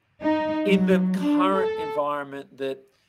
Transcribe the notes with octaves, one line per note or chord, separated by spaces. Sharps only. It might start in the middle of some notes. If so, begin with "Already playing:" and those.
D#4
F#3
D4
A4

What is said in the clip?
in the current environment that